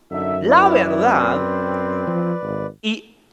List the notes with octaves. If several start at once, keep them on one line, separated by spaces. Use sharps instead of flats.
F#2 D3 D#4 E5
E4 B4 D5
C4
F3
G#1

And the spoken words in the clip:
La verdad. Y